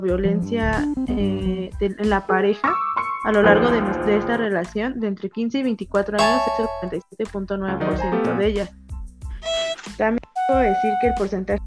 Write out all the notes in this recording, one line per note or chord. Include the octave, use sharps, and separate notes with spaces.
F3
G2
D1
D4
C4
B3
G2
F#3
G#4
C#6 D6 E6
C6 C#6 C#7
A1 D#2 F3 G#4 C5
C#5 E5 G#5 A5
C#2
D#3 F#3 D#4 D5 D#5
C5 G#5 A#5
A3 B3 G4 A4 F5
A#2 B3
E5
F#5